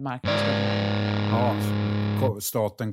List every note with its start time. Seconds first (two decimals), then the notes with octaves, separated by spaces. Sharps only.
0.25 G#2 D5